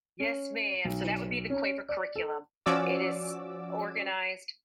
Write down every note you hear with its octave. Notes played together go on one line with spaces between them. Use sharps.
C#4
B1
C#4
D5
A4
F3 C#4 F#4 D5 D6 E6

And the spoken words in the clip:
Yes, ma'am. So Thank that you. would be the Quaver curriculum. It is organized